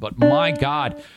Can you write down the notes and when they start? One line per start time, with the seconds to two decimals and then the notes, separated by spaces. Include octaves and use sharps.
0.22 D4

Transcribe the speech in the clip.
But my God,